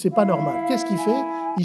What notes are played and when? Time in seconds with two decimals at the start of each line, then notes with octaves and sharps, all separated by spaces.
0.12 E4 F5
0.98 G#5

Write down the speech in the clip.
ce n'est pas normal. Qu'est-ce qu'il fait? Il